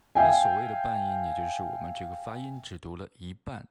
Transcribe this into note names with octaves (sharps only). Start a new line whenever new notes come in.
E5 F5 G5 G#5